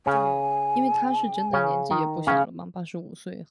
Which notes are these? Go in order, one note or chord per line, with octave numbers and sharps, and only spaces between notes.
C#3 C#4 G#5
C#3 C#4
D#3 D#4
C#3 C#4 F5 G#5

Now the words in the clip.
对，因为他是真的年纪也不小了嘛，八十五岁。